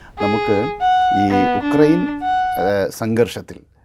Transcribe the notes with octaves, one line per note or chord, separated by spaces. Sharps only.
G#4
F#5
B3
D4
F#5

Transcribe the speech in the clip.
നമുക്ക് ഈ ഉക്രൈൻ സംഘർഷത്തിൽ